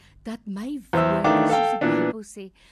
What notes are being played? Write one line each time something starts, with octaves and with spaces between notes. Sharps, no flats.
E2 C5 E5 E6
D#3 E3 A3 D4 F5 D6
A4 F5 G5
A#2 E3 B3 D4